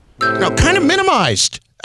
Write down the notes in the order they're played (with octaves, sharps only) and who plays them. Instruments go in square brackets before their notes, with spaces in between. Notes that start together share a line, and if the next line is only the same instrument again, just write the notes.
[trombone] A2 [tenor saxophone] C3 [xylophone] E6 G6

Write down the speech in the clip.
you know, kind of minimized.